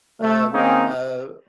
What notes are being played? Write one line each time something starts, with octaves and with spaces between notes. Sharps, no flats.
A3
D#3 A#3 C4 C#4 D#4 G#4